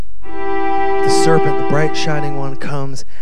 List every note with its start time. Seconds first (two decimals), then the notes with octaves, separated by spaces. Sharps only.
0.25 E4 G4